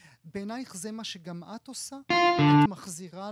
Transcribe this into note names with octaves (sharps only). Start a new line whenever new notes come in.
F4
D3